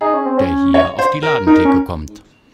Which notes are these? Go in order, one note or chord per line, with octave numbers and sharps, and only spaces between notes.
D#4 G#4
C#4
C4
C#4
C#5
C5
A#4
D#4 A#4
C#4